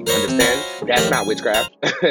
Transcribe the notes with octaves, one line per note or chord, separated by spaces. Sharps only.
A#4 C5 C#5 D#5 B5
C3
F#3 F4 C5 D#5 G#5 B5
A2 D#3 F3 G3 A#4 B5
G#5
C5 F5 A#5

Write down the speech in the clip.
Mm. Understand? That's not witchcraft.